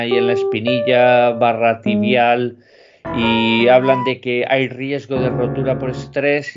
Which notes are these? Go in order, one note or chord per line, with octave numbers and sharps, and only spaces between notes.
G4
D5
G#3
F1 E3 B5
G#4 C#5 A#5 F6
G3
B5
D2 A#2 C#3